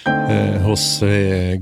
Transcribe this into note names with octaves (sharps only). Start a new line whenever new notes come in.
D3 A3 C4 D#4 G5 G6